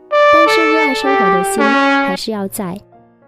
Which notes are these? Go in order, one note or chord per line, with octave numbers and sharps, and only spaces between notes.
D5
A4
G4
C#4